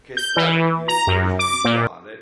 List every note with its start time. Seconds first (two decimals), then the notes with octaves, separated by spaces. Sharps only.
0.17 G6
0.37 E3
0.88 A#5
1.07 F#2
1.39 D6
1.64 A#2